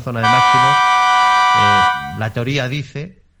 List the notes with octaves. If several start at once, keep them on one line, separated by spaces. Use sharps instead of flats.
F#5 B5 D6 G6